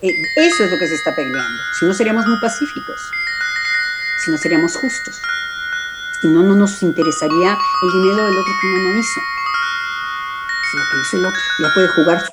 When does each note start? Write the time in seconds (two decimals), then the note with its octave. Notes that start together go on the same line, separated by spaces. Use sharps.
0.09 C7
0.24 A#6
0.38 G#6
0.52 D#6
1.34 F#6
1.39 F6
2.18 F6
2.26 D#6
3.13 C7
3.27 A#6
3.41 F#6
3.56 A#6
3.65 C7
3.75 A#6
4.43 A#6
5.24 F6
5.29 F#6
5.73 F#6
7.02 D#6
7.16 D#6
7.30 C#6
7.45 D#6
7.60 C#6
7.74 D#6
7.88 F6
8.03 D#6
8.18 A#6
8.33 D#7
8.46 C#7
8.61 C7
8.76 A#6
9.38 C#6
9.46 D#6
9.54 F6
9.62 F#6
10.49 A#6
10.63 C#7
10.77 F#6
10.92 F#6
11.24 F#6
11.35 G#6
11.50 F#6
11.64 F6